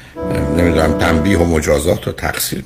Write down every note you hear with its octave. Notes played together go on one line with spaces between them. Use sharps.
G#1 D#2 F#3 D4 E4 B4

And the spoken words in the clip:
نمی‌دونم تنبیه و مجازات و تقصیر.